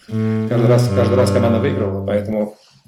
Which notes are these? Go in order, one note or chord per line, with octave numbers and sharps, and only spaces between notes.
A2
B2
G2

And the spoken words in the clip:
каждый раз, каждый раз команда выигрывала, поэтому,